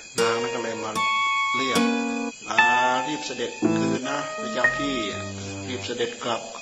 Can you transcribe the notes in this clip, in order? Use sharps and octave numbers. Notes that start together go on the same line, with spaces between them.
A#4 C#5 A#5
A5 C#6
A#3 C#4 B4
A5
A2 E3
D#5
A3
F1 A#6
G2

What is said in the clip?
นางนั่นก็เลยมาเรียกรีบเสด็จคืนนะพระเจ้าพี่รีบเสด็จกลับ